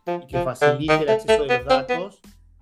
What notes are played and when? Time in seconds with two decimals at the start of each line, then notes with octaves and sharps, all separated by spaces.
0.08 F3
0.34 F3
0.62 D3
0.89 D#3
1.08 A3
1.29 A3
1.49 B3
1.70 C4
1.90 B3